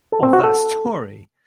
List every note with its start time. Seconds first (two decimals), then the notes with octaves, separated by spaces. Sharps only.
0.12 A4
0.23 C4
0.33 F#4
0.43 A4